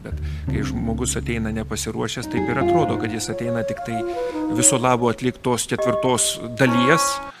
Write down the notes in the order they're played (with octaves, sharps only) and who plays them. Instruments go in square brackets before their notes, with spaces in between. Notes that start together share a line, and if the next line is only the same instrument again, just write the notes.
[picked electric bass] D2
C#2 C#3 C4 D4
[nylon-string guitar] D#4
G#4
F4
G#2
[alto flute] C#5
C#5
F5
F4
B4
D#4
C#5
[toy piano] G4 D#5
[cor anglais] C#4 [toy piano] E4 C5